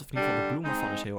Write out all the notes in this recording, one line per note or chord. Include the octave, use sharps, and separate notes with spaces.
D3 G3 D4
G#3 C4 D#4